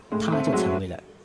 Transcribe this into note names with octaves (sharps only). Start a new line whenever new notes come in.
A2 G#3
A3 C4
A3
F#3 G#3